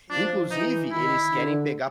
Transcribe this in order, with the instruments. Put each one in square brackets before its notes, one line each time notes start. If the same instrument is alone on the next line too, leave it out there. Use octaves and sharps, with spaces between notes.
[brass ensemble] F3 [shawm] D4
[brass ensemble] E3 [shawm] D#4
[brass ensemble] D#3 [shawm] E4
[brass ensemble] D3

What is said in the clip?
Inclusive, eles querem pegar